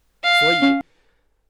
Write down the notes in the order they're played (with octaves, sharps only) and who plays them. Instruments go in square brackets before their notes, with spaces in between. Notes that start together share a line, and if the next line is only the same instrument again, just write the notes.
[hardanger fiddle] F5
[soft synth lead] C#4